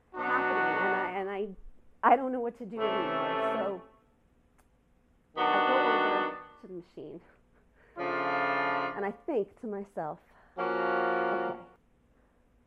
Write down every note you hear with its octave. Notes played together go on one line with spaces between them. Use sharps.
B2 F#3 B3 D4 F#4
C3 E3 A3 C#4
D#3 F#3 B3 D4 F#4
C#3 F3 A3 D4 F4
F3 A#3 C#4 F#4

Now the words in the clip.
happening, and I, and I, I don't know what to do anymore. So I go over to the machine And I think to myself, okay,